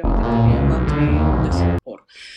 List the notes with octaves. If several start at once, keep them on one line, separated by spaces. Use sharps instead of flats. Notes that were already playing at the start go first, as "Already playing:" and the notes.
F1
A#2
C#2
B1
D3
D#2
B1
F2